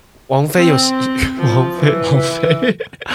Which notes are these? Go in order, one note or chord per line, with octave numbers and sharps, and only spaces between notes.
C4
F3
E3